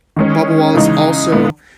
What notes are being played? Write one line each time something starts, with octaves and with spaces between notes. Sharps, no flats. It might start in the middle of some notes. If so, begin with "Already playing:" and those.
D#3 G#3 C#4
C#3 E3 G#3 D#4
A#2 G#3 B3 E4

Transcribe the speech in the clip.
Bubba Wallace also